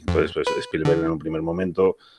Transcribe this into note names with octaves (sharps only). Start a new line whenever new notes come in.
F2
B4
D3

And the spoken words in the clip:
Entonces, pues Spielberg en un primer momento